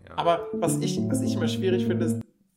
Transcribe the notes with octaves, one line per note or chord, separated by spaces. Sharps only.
A4
A4
A3
D3
F#3
A2
C4
A2
A#3
A2
A#3
A2
A#3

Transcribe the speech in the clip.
Ja. Aber was ich, was ich immer schwierig finde, ist